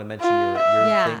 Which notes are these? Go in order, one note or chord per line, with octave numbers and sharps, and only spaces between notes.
F4
E5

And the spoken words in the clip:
to mention your your thing